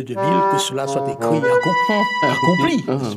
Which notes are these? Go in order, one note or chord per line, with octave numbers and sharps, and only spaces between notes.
G3
C#3
A#2
B4
B5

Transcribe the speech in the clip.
2000, que cela soit écrit et accompli, n'est-ce